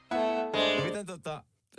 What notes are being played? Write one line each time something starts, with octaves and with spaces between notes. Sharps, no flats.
A3 B3 E4 E5 F#5
G2 G#3 A3 C5 D5